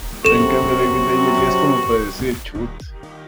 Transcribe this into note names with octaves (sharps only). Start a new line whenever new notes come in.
F#2 C3 F#4 A4 E7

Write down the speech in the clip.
Pero en cambio David Ayer ya es como para decir, chut.